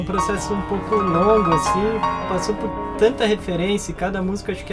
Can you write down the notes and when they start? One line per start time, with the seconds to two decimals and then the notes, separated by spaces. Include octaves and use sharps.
0.14 D#6
0.18 D#3 A#5 C#6
0.36 F#1
0.55 D#3
0.73 F#2
0.92 F#3 C#6
1.00 D#6
1.07 C#6
1.11 F#3 D#6
1.22 C#6
1.29 F#3 D#6
1.37 C#6
1.45 D#6
1.48 C3 A#5 C#6
1.66 F#1 G#5 C6
1.84 F2
2.03 F2 A#5 C#6
2.21 F#3
2.40 D#3
2.58 C#4
2.77 G#3
2.95 C#4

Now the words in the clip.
um processo um pouco longo assim, passou por tanta referência e cada música acho que